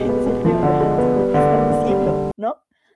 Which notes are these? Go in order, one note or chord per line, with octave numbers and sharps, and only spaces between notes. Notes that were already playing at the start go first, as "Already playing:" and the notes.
Already playing: B2 G#3 G4
B3
B2
F3
D3
G#3
B3
G3
D3
A#3
D3
G3
D3